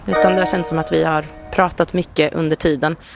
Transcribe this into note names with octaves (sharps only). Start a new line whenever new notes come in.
D#4 A#4 D5 D#5 F#5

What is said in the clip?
Utan det har känts som att vi har pratat mycket under tiden